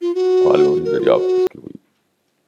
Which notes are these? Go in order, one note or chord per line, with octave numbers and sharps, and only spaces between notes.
F4
F#4
A#4
F4
F#4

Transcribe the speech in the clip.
حال میں مجھے دریافت اس کی ہوئی۔